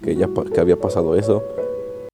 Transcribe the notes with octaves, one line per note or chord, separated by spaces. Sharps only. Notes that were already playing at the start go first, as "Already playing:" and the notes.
Already playing: A2 G3 E4
F#4
A4
C#5
B4
C#5
B4